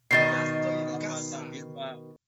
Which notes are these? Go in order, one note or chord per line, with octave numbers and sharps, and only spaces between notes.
B2 D#3 D#5 A6 C7